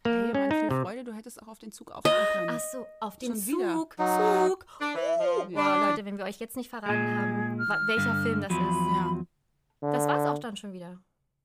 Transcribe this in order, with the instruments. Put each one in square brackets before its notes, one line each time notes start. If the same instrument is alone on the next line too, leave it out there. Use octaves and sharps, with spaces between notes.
[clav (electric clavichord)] A#3
C#4
D#4
C3
[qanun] D#5
[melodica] F#3 D#4
[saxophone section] D4
E3
F3
D4
[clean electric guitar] A#2 G#3 [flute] G#4
[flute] F6
[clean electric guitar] G2 D3
[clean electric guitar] E2 F3 F#3 [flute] B5
[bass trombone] D3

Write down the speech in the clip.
Hey Mann, viel Freude, du hättest auch auf den Zug aufspringen können. Ach so, auf den Schon Zug, wieder. Zug. Uh, ja, Boah, Leute, wenn wir euch jetzt nicht verraten haben, ja. welcher Film das ist. Ja. Das war's auch dann schon wieder.